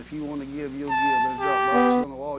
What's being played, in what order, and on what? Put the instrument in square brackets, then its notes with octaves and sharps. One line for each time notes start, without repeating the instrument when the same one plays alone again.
[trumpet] A5
G4
[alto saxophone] B3